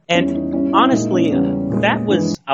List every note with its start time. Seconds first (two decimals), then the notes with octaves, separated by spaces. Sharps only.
0.14 E2 D#3 G3 C#4 E4
0.34 D#4
0.53 G#2 G3 C#4 E4
0.73 C#4 E4
0.92 A#2 G#3 D#4
1.12 C#4
1.31 E2 C#3 E3 G3 C#4
1.70 A#2 G#3
2.08 G2 E3 G#3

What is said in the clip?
And honestly, that was hmm.